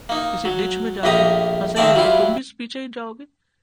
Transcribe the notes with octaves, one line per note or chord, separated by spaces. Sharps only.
A#3 D#4
F#3
A#1 A2 A#3 G4 D#5 A#5
D#3 A3 A#3 C4 D5 A5
F#3 G3 E4 F4